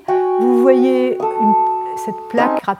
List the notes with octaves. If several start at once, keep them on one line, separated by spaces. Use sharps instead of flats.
F#4 G5 G#5
A4 D#6
C4 C#4 D#4 D#5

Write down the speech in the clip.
vous voyez cette plaque